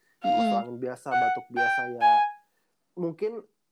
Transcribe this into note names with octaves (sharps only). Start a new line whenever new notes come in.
F5
F#5
G5
G#5